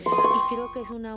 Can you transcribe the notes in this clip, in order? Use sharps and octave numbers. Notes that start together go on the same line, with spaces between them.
C6
D#6
C6
C#6
G5